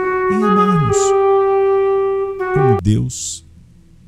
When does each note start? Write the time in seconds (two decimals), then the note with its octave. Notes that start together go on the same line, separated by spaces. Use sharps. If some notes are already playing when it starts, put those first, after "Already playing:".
Already playing: F#4
0.40 G#4
0.57 G#4
0.74 G#4
0.89 G4
2.39 F#4
2.56 G4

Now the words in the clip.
em amar-nos como Deus